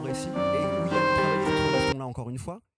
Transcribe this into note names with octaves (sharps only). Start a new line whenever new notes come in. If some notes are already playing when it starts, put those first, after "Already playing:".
Already playing: D#3
C4
F#2 D5
G3
D#3 C5
G3
D#3 A#4
C4